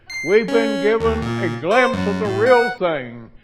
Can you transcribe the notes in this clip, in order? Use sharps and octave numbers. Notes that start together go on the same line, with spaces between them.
C7
C#4
D#2
A#2
C5
F#2
A2
F#5